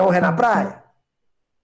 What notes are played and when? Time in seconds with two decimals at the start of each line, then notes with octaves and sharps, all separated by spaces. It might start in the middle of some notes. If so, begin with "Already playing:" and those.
0.21 F#3
0.29 E3
0.55 G3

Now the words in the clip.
morrer na praia?